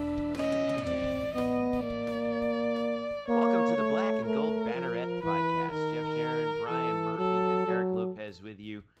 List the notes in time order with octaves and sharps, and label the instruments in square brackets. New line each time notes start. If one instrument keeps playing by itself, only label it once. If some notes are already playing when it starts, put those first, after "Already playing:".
Already playing: [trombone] D4
[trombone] C#4 [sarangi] D#5
[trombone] C4 [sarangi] D5
[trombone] B3 [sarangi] D#5
[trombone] A#3 [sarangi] D5
[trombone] A#3 [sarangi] C#5
[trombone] A3
[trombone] A3 [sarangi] A#4
[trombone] F3
[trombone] E3 [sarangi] B4
[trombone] D#3 [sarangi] A#4
[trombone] E3 [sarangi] A4
[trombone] F#3 [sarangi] A4
[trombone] F#3